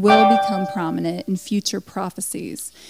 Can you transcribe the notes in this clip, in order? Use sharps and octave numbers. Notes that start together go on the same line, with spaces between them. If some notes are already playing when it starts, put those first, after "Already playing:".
D5 G5 D6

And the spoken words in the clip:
will become prominent in future prophecies.